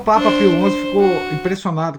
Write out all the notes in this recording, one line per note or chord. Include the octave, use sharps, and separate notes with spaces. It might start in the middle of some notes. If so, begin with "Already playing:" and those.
D4 C5
C5
F#4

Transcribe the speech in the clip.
Papa Pio XI ficou impressionado